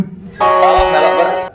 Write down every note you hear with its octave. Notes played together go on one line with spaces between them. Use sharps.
F#3 D#5 G#5 C#6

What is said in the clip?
Salam melok per